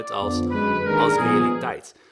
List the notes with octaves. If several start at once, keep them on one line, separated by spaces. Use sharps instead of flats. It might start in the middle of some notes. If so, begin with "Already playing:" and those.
Already playing: D5
F2 D3 F3 B3 D4
F#2 D3 G#3 B4
D#3 A#3 D4 G#4 A#4
A#2 F3 G#3 B3 G#4